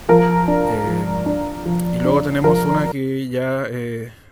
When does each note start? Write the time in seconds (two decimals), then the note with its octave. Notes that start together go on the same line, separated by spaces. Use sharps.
0.09 F3 A#4
0.48 D4
0.87 F3
1.26 D4
1.65 F3
2.04 D4
2.44 F3 A#4